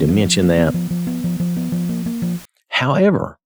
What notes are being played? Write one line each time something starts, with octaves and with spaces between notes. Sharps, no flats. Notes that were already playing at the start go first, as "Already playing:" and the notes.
Already playing: C#4
F3
F3
A#3
B3
F3
F3
B3
F3
F3
B3
F3
A#3
A#3
F3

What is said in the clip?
to mention that. However,